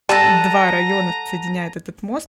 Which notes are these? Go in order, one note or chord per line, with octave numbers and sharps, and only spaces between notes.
G3 A4 F#5 A5 A#5 A#6 D#7